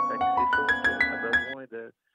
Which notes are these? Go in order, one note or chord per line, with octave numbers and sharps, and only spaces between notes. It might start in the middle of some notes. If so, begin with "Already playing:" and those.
Already playing: C#6
F#5
B5
F#6
G#6
G#6
B6
G#6